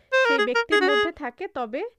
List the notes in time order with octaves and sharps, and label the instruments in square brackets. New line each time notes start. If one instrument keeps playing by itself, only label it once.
[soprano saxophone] C5
A#4
G#4
A#4
G#4
F#4
G#4